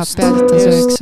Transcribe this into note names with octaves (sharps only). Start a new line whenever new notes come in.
B3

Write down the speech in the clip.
maksab, peaasi, et ta sööks,